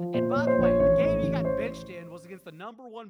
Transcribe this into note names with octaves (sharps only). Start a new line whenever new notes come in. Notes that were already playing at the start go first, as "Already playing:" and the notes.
Already playing: F3
A#2 C5
A#2 C#5
C5
A#1 C#5
A1 C#5
A2
A1
C5